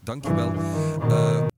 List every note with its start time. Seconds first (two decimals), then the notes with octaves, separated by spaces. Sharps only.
0.22 G2 E3
0.72 D#3
1.01 B2 D#3